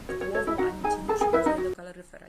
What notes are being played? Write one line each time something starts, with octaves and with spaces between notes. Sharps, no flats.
F#4 C#5
C#5
A4 C#5
E4 E5
D#4 F#4 F#5
D#4 G#4 G#5
G#4 A4 A5
G#4 G#5
E4 B4 E5
D#4 D#5
F#4